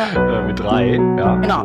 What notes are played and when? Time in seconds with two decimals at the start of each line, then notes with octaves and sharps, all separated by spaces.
0.15 B1 B4
0.43 B1
0.71 B2
0.98 F#3
1.25 B1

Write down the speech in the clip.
ja. äh, mit drei, ja, genau.